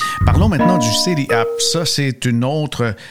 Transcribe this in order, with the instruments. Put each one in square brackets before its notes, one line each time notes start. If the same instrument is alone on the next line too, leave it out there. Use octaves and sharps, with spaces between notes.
[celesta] D#6 A#6
[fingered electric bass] F#1 D2
[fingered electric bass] A#3 C#4 D4 [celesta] D#5 F5 B5
[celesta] A#4